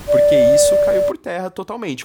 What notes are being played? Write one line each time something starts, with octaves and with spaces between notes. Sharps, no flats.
D5